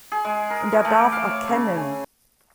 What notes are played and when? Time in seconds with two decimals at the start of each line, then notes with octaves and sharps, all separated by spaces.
0.12 G#4
0.25 G#3
0.50 A#4
0.73 E3
0.85 A3
0.99 D6
1.12 F5
1.31 C#5
1.49 C#3
1.77 G#5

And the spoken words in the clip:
Und er darf erkennen,